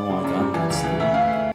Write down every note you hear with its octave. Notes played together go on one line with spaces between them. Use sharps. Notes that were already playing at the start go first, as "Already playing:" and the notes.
Already playing: D5
C#3
F#2
G3
E3
C#2
E3
D2 E5
D2 F5